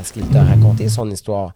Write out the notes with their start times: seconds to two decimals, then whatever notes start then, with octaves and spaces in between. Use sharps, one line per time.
0.22 B3
0.31 C#3
0.40 F2
0.49 A2